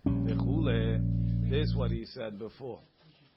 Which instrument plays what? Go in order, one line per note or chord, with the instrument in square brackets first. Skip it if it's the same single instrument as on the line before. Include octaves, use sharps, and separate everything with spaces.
[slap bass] A#1 G3 C#4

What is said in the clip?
וכולי, this what he said before.